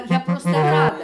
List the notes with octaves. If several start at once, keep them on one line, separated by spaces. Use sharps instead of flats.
F3
F3
F3
D#3
D3
D#3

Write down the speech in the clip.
я просто рада.